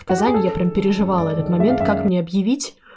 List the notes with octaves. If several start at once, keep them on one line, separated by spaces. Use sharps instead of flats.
F#4
G4
G#4
C#4 A4
D#3
G#3
F#2
C#4 D5
D#3
G#3 E5
F5
F#2 E5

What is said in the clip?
в Казани, я прям переживала этот момент, как мне объявить,